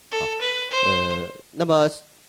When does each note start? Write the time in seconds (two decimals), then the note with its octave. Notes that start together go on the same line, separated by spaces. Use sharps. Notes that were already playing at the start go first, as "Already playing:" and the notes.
0.11 A4
0.41 B4
0.70 C5